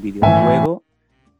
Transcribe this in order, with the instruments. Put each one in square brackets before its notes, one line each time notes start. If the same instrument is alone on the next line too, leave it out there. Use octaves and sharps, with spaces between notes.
[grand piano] A2 E3 E5 G#5